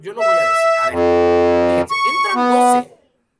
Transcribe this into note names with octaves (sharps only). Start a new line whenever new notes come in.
E5
F2
C#6
B3